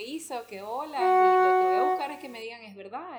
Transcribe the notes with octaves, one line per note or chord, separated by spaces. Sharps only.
F#4 F#5